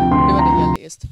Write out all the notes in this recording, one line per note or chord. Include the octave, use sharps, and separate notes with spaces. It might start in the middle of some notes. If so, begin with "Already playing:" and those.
Already playing: D2 C3 F3 G5
D2 C6
A#5
C3 F3